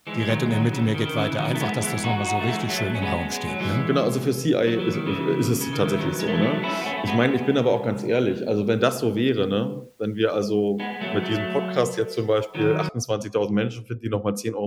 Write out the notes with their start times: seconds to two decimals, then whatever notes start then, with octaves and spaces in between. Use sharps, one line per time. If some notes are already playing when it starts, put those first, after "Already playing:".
0.07 E3 G#3
0.20 G#3
0.29 D#3 F#3
0.51 D#3 F#3
0.73 C#3 E3
0.94 D#3
1.06 D#3
1.17 C#3 E3
1.38 D#3 F#3
1.55 A3
1.60 G#3 B3
1.82 E3 G#3
2.04 D#4 F#4
2.26 D#4 F#4
2.40 A3
2.48 E3 G#3
2.69 F#3 A3
2.95 C#4
3.02 G#3 B3
3.36 G#3
3.48 F#3
3.60 E3 G#3
4.67 F#3
4.80 E3
4.94 D#3
5.06 C#3 E3
5.61 C#3
5.73 D#3
5.86 E3
5.98 D#3 F#3
6.20 G#3
6.28 A3
6.34 E3 G#3
6.42 F#3 A3
6.63 C#4 E4
6.81 B3
6.86 A3 C#4
7.07 G#3 B3
10.80 G#3 B3
11.01 F#3 A3
11.23 F#3 A3
12.55 D#3 F#3